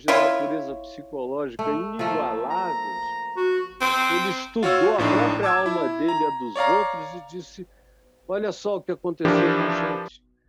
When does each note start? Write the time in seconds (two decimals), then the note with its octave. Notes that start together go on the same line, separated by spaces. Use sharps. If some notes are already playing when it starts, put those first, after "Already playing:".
0.08 E4 F4 C#5
1.59 A3
1.99 F3 A3 A#3
2.50 A#5
3.36 F#4
3.81 C4
4.63 F4 F#4 C#5 E6
4.98 A#1 A2 D4 D#4
5.43 A5 D6 E6 G#6
5.66 E4
6.09 A#5
6.56 C#5 D5 F5 A#5
9.25 E3 F3 D4 G4 A#4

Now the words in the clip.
de natureza psicológica inigualáveis, ele estudou a própria alma dele e a dos outros e disse: Olha só o que aconteceu com a gente.